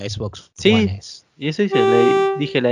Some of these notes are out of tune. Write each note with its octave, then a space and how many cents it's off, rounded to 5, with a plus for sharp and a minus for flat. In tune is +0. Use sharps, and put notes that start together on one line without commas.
G4 -10